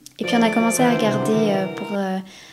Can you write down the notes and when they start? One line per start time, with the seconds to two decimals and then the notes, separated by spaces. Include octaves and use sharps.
0.23 F3 D5
0.42 A3
0.60 F3
0.78 E3 C5
0.92 D3
1.06 C3
1.20 D3
1.34 E3 A#4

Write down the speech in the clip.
Et puis on a commencé à regarder euh, pour euh,